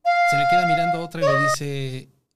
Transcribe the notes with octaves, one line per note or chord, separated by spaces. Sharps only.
F5
C#5
D#5